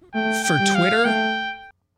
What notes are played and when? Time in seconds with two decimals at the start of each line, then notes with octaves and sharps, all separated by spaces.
0.14 A3 G5
0.44 G5
0.59 G3
0.75 F5
1.05 A3 G5